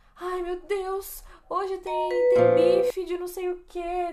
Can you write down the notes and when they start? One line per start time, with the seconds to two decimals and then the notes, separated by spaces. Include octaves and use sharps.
1.87 D#5 A#5
2.11 B4
2.35 A#2 F3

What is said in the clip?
Ai, meu Deus, hoje tem, tem bife de não sei o que.